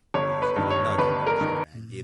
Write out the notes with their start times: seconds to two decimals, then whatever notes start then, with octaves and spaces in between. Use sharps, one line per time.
0.14 G1 C#5
0.42 B4
0.56 G2 D#3
0.70 C#5
0.98 G1 B4
1.27 A#4
1.41 D#3